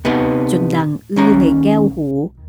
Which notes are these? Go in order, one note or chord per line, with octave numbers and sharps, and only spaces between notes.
C3 B3 D#4 B4
D#2 C#4 A#5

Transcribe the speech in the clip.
จนดังอื้อในแก้วหู